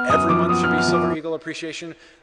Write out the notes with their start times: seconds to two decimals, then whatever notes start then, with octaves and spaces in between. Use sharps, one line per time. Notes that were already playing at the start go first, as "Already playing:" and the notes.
Already playing: B3 F6
0.09 F#2 D#6
0.29 F3 D6
0.49 B3 D#6
0.64 B3 F6
0.78 F6
0.88 F3
0.93 D6